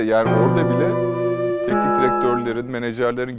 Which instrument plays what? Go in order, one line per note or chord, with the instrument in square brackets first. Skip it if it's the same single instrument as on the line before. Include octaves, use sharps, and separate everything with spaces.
[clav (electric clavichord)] B2 F3 G5 [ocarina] F4 [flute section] B4 [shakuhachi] D5
[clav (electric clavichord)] G#3 [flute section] B4 G#5 E6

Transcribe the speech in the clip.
Yani orada bile teknik direktörlerin, menajerlerin